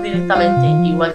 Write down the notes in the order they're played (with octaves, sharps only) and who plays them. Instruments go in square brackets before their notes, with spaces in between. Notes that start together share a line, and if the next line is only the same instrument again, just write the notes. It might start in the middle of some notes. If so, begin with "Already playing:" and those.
Already playing: [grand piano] F4
[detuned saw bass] F3
[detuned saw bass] G3 [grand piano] F4
[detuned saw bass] C3
D#3
F3
F3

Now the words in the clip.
directamente, igual